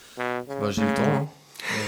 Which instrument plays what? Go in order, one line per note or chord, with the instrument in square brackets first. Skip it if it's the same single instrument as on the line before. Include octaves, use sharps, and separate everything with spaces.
[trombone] B2
C#3
[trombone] C#3 [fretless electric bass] A3
[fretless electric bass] G#3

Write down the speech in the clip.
Bah, j'ai le temps, hein.